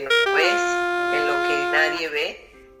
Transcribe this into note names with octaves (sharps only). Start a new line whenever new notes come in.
A#4
G4
F4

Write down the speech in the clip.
no ves, en lo que nadie ve,